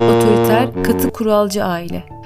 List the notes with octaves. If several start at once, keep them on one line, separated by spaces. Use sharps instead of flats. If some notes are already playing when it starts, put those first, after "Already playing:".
Already playing: A#2
F#2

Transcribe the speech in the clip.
Otoriter, katı kuralcı aile.